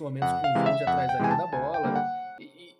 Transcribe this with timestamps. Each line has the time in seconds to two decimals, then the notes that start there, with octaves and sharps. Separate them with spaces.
0.22 F2 F#5
0.44 F5
0.55 C3 E3 G#3
0.66 E5
0.87 F2 F#5
1.09 G5
1.19 C3 E3 G#3 G#5
1.31 A5
1.52 D2 G#5
1.74 G5
1.84 D3 G3 A#3
1.96 F#5